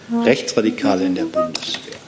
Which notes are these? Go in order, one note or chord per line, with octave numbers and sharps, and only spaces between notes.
A#3
B3
C#4
C#4
E4
D#5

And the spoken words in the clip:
Rechtsradikale in der Bundeswehr.